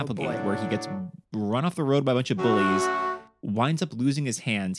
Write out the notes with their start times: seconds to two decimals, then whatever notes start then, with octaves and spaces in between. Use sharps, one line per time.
0.18 A2 F#3 D4
2.36 F#2 F#3 A3 F#4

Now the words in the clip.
Applegate, boy. where he gets run off the road by a bunch of bullies, winds up losing his hands.